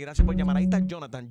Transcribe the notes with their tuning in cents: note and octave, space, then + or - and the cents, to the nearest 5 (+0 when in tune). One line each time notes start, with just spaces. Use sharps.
F#3 +0 F4 -15